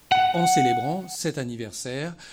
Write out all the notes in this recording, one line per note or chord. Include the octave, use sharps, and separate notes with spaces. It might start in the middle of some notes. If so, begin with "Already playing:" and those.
F#5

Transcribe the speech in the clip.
en célébrant cet anniversaire,